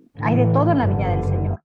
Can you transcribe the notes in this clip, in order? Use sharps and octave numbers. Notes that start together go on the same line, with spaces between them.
A2 D3 E3
F#1 G2 D3